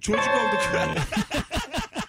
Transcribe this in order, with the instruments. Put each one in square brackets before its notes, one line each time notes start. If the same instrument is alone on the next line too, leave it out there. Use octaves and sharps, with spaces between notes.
[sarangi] C5 [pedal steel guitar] C#5 A5